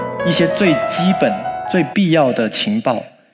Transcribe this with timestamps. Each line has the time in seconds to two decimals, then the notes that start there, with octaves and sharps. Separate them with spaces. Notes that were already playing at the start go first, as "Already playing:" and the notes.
Already playing: B2 F#3 A3 C4 B4
0.20 C#5
0.36 C#5
0.50 D#5
0.66 E5
0.82 F5
0.97 F#5
1.13 F5
1.29 F#5
1.45 F#5
1.65 G#5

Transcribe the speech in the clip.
一些最基本、最必要的情报，